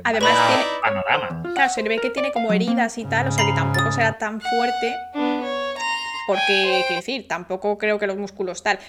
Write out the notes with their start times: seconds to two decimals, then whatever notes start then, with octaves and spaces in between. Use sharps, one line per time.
0.21 D#4 E4 B4 D5 B5
0.87 C#5
1.14 C5
1.30 E2
1.44 F4
1.57 F#5
1.78 C5
1.98 A#4
2.17 D5
2.36 F5
2.49 F#3
2.67 A#3
3.03 G#2 C#3
3.38 A#5 B5 C7
3.74 D#6 A6
4.42 F#5
5.14 B3 D4
5.43 C#5
5.78 A#5 C6
6.31 G5 G#5
6.66 C5 G5